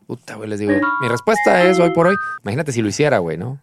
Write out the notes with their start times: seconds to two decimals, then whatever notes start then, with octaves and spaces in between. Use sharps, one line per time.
0.67 D4 D#4 C#5 G#6 A#6
0.82 B5 C#6 F6
1.34 G#5 A#6 C7
1.60 E4 F#4 F5 E6 C7 G7
2.01 D#6 G6